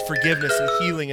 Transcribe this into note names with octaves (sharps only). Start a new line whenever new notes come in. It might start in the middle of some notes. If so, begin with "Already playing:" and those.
Already playing: G#4 C5 D#5 G5
A6
G#6
G6
F#6
G#4 B4 E5 F6
E6